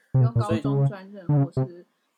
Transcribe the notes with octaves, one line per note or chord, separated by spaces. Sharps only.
C3
B2
A#2
A2
C#3
D3
C#3
C3